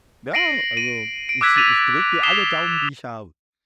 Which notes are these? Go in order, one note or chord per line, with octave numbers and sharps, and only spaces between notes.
A#6 C7 D7 D#7 F#7
D#7
D7
D6 E6 F#6 G#6 B6
G#6 A6 B6 D#7 F7
D#6 B6 C7 E7 F7 G7